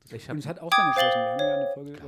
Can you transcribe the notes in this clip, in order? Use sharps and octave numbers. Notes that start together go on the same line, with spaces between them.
G5 D6 D#6 G#6
C5 F5 A6 F#7 G7
C#5